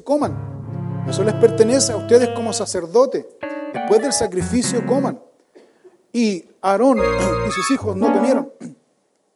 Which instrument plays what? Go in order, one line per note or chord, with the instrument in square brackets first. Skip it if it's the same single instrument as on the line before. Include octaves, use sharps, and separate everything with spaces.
[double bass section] D#2 G#2 C#3
A2 C#3 F3
[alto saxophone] E4
[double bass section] G#2
[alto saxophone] A#3
[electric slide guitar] D4 D#4 C#5
A3 A#3 D5 F#5 G5
D5 E5 G#5
F2 F#3
C#3 F3 F#3 G#3 B3 C4
[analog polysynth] A#1 A#4 C5 C#5 D#6 C7
C#6 D#6 E6 G#6 A6 C#7
G2
A#3 B3 C#4 D4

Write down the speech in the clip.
coman. Eso les pertenece a ustedes como sacerdote. Después del sacrificio, coman. Y Aarón y sus hijos no comieron.